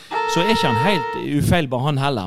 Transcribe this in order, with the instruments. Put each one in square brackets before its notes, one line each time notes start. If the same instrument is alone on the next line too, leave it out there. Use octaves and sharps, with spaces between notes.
[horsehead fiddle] A4 A#4